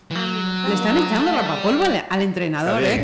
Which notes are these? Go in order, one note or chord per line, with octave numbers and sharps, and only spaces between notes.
E3
F#3
A3
G3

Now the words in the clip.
A mí no. Le están echando rapapolvo al, al entrenador, Está ¿eh?